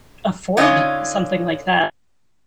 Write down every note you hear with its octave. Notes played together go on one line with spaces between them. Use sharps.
D3 C#4 D#4 F4 C#5 D#5